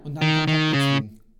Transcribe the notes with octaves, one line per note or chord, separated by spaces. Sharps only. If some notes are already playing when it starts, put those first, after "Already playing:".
D#3
D#3
C#3